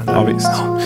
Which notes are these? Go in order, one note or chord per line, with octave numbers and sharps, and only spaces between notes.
A#2 F3 G#3 F#4
F4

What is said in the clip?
Ja, visst.